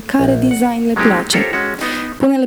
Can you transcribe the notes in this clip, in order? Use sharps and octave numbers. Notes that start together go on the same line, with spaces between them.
A#1
F#5
F#3 G#3 A#3 C4 D#4 G4
F4 G4 A4 A#4 C5 C#5
G#3 C#4 F#4
B3 D#4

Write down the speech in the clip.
care design le place. Pune-le